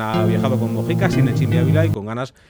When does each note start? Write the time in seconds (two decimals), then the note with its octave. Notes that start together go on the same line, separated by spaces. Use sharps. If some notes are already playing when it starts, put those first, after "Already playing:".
0.14 A2 F3
0.54 A#2
0.92 E3
1.03 B2
1.13 C3
1.23 D3
1.32 G#2 D#3
1.52 E3
1.62 D#3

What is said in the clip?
Ha viajado con Mojica, sin Echimi Ávila y con ganas